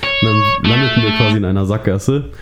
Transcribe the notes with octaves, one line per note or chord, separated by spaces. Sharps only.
C#5
A3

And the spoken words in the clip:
und dann landeten wir quasi in einer Sackgasse